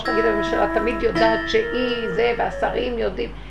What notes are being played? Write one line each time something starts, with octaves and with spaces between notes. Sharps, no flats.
E4 E6 G#6 A#6
E4 A6 A#6 G7
A#4
C#5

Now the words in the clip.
שנגיד הממשלה תמיד יודעת שהיא זה, והשרים יודעים.